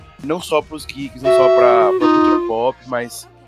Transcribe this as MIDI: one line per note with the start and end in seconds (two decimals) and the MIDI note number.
1.24 1.99 66
1.24 1.74 76
2.00 2.34 63
2.00 2.48 65